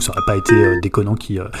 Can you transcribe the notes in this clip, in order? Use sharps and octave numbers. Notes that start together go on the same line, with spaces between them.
D#6
F4
A6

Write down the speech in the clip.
Ça aurait pas été euh, déconnant qu'il